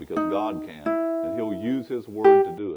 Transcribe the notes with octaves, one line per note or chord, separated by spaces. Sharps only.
D#4
E4
G4